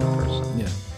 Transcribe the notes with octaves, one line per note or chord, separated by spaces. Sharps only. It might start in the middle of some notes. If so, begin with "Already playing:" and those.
Already playing: C3 D#3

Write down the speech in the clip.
in person. Yeah.